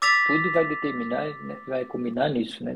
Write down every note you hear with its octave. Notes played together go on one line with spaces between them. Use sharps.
D6 E6 A6 B6 F7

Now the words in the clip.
Tudo vai determinar, né? vai culminar nisso, né?